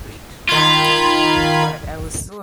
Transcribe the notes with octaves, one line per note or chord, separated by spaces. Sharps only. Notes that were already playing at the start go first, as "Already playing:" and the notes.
D#3 F4 B5 G#6